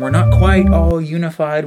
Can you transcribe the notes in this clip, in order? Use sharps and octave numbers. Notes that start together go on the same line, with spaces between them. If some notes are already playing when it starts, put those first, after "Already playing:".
Already playing: D5
A2
D2
G3
D2